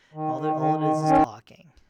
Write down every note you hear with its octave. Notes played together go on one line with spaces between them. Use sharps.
D#3
D#3
D#3
D#3
D#3
C#4